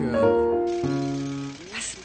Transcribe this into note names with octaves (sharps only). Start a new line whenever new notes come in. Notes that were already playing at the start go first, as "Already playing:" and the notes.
Already playing: D#2
C#5
F4 A#4
F4
C#3